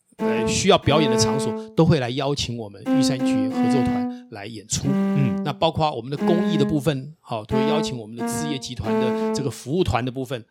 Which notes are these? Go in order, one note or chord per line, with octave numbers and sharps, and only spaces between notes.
A3
A3
C4
C4
B3
G3
G#3
A3
A#3
A3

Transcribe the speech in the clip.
呃，需要表演的场所都会来邀请我们玉山剧园合奏团来演出。嗯，那包括我们的公益的部分，好，都会邀请我们的置业集团的这个服务团的部分。